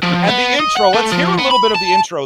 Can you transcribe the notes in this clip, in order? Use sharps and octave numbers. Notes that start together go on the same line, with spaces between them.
F3
B3
D#5
F#5
A3
F3
B3
B5
A5